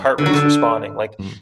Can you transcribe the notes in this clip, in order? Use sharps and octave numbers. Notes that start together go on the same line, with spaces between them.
D3
F#3
D3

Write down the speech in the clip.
heart rate's responding. Like mm.